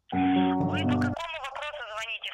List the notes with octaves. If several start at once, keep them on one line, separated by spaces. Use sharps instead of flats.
F#2 F#5
F#3
G1
B2